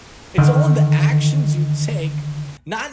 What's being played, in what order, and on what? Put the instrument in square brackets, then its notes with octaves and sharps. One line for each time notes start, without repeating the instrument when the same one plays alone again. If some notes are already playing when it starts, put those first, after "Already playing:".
[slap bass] D3 D#3